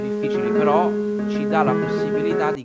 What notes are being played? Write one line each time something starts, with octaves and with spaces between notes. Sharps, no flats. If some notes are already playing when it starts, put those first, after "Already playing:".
Already playing: G#3
G#3
F#3
A3
G#3
G#3
G#3
G#3
G#3
E3
G#3
G#3
G#3
F#3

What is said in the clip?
difficili, però ci dà la possibilità di